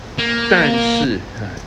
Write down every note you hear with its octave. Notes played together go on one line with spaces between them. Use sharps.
A#3